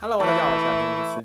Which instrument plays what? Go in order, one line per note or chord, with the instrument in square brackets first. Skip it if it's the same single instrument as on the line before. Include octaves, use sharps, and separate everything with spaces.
[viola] E3 [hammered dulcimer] A3 [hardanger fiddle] E4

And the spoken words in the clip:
Hello，大家好，我是阿丁米斯。